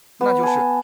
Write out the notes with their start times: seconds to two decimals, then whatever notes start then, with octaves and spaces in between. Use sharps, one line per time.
0.21 B3
0.43 G#5 A5